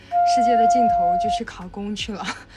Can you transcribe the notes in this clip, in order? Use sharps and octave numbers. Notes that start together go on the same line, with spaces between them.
F5